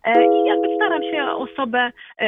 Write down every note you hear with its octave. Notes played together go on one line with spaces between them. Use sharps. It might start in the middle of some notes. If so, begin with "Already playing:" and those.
E4 G#4 B4 F5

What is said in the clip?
i jakby staram się osobę,